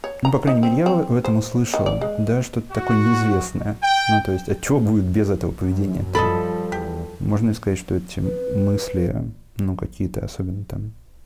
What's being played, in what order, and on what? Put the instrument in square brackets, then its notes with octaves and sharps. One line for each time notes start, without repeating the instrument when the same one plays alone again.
[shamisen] C#5
A#5
D#4
C4
C4
C5
D#3
D5
G#3
[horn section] F#4
G5
[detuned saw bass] F#2
[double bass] F3 G3 [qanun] A4 [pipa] D#5 A5 B5
[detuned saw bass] E2 [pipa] G4
[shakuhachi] B4